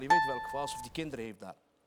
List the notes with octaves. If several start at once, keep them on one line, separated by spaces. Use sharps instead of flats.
A5